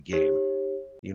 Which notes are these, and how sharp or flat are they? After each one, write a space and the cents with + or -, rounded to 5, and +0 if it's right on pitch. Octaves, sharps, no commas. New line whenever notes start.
D#4 +0 G4 +10 C#5 -35